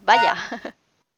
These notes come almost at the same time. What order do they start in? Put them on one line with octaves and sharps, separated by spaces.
A#5 F#6 F5